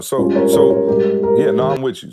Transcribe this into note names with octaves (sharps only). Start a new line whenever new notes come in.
G#2 G3 C#4 F4
A#4 C#5
A#4 C#5
A#4 C#5
G#2 G3 G4 A#4
G4 A#4
D#3 G#3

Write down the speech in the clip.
So so yeah, no, I'm with you.